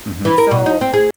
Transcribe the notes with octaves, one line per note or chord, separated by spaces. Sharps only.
E3
A#4
B2
D#4
C4
G#4